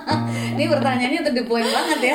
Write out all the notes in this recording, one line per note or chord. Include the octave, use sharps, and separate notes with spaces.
A#2